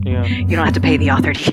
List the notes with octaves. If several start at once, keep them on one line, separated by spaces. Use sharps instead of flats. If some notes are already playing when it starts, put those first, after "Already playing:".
Already playing: G2
F#2 B3
B3
F#2
A3
F#2 B3
C4
F#2 B3
C4
B3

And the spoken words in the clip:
Yeah. You don't have to pay the author to